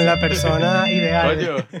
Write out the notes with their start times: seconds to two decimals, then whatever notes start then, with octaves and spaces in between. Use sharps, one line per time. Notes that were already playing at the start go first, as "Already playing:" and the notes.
Already playing: F3 D5
0.15 E2
0.38 C#3 D5
0.62 A3
0.86 F3
1.08 E2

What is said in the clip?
sí. la persona ideal. Coño,